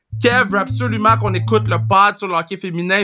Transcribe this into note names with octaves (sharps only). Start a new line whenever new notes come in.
A2
G3
C4
A2
C4
A2
A2
A3
A2